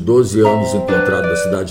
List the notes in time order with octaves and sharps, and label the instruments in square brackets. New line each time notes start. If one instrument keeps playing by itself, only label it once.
[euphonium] C4 [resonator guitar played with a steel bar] E5 A#5
[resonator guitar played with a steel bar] F#3 D4 [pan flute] B4
[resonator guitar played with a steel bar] D5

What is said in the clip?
12 anos encontrado na cidade